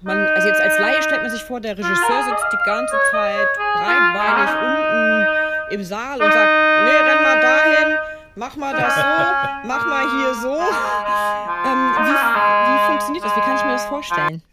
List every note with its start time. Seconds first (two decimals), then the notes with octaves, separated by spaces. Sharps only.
0.07 D#4
1.82 F4
2.03 A#4
2.11 G#4
2.31 D#5
2.41 F5
2.59 F5
2.70 D#5
2.93 C#5
3.14 D#5
3.36 C#5
3.59 G#4
3.87 F4
4.18 G#3
4.28 A#3
4.37 C#4
4.46 D#4
6.21 D#4
8.72 D#4
8.84 C#4
9.72 A#3
10.59 G#3
10.72 A#3
10.84 G#3
11.04 G#3
11.47 F3
11.97 D#4
12.10 C#4
12.22 A#3
12.35 G#3
13.22 G#3
14.11 F3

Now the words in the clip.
Man, also jetzt als Laie stellt man sich vor, der Regisseur sitzt die ganze Zeit breitbeinig unten im Saal und sagt, nee, renn mal dahin, mach mal das so, mach mal hier so. Ähm, wie, wie funktioniert das? Wie kann ich mir das vorstellen?